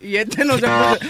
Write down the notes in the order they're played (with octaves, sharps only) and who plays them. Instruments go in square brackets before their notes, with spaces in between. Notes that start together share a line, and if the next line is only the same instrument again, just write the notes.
[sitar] A#2